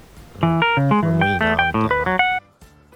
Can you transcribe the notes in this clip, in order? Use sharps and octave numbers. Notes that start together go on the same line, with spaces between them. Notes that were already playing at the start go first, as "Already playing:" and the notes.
E3
A#4
C#3
G#3
E3
G5
A3
G5
A2
B4
F#3
F#5